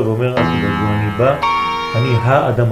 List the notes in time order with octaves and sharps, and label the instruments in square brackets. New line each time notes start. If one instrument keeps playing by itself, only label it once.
[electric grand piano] E2
[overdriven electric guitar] A#4 [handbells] A#5 C#7 D7 [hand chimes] C#6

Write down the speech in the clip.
ואומר, אל תדאגו, אני בא, אני האדם